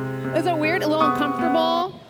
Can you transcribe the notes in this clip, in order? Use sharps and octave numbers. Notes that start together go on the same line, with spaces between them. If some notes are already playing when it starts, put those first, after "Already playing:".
Already playing: C3 G#3
C3
G#3
B3 C#6 D#6
B3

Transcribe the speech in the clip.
Was that weird? A little uncomfortable?